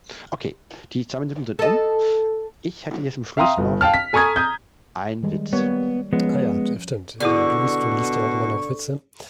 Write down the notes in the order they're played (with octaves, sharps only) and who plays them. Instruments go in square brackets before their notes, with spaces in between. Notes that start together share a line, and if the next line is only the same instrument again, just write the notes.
[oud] A4 D#5
[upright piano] E5 F5 G5 A#5 C6 D#6
G1
F5 G5 A5 F6
B6
A4 G#5 A#5 C#6 D#6 G#6
A#5 D#6 G6
[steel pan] D#3 G3 G#3
[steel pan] G3 A#3 C#5 [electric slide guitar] B3
[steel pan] F3 C#4 [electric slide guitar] G#3 B3
[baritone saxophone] B2 [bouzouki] D3 [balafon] E4 G#4 D5 [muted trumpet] C#6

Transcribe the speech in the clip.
Okay, die zwei Minuten sind um. Ich hätte jetzt zum Schluss noch einen Witz. Ah ja, stimmt. Luis, du liest ja auch immer noch Witze.